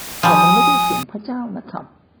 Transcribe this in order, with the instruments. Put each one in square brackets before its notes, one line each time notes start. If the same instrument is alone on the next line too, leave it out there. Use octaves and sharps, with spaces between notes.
[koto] F3 G3 [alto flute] G#5 [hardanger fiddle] D#6